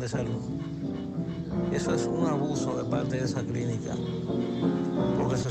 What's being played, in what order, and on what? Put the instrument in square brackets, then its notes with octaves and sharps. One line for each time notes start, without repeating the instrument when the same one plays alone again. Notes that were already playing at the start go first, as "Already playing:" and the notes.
[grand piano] C#2 B2 F#3 A3
D2 C#3 E3
F#2 D#3 G3 B3
F2 C3 E3
C2 A#2 F3
A#2 G3 C4 F4 A#4
C#3 F#3 B3 D#4
B2 G#3 C4 E4
D#2 C#3 F#3 B3 D4
G2 D3 F#3 A#3 C#4
C3 E3 A3
E2 B2 F#3 A#3
B2 F#3 A3 C#4 F4
C#3 F3 G#3 C4 F4
C#2 B2 F#3 B3 D4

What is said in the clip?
de salud. Eso es un abuso de parte de esa clínica, porque se